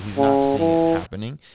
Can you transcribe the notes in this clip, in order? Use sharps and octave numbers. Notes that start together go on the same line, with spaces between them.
C#3
E3